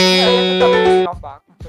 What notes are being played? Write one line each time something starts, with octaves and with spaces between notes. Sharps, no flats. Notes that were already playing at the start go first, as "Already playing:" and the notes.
Already playing: F#3
B4
B4
A4
F#4